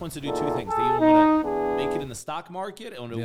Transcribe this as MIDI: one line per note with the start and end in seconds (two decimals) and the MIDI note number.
0.25 0.58 40
0.25 0.58 46
0.25 0.58 63
0.25 0.58 69
0.67 0.95 68
0.67 0.95 69
1.00 1.38 63
1.43 2.00 52
1.43 2.00 59
1.43 2.00 62
1.43 2.00 68